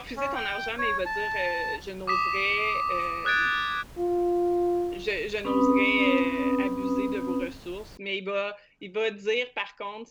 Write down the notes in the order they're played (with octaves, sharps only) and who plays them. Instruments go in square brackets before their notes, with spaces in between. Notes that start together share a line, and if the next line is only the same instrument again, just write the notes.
[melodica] C#4
G5
C#5
A5
[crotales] D6 D#6 B6 E7
D#6 F#6 G#6 A6 D7
[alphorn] F4
[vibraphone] C4 C#4 B4 B5 D#6